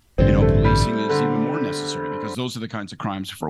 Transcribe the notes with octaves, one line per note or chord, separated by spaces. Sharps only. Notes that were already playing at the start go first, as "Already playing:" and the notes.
A1 G2 D3 C4
A3
G3
D3